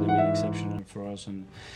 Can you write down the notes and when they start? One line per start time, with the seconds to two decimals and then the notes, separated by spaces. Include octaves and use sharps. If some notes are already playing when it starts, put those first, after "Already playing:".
Already playing: G#2 E3
0.09 F#5
0.18 E5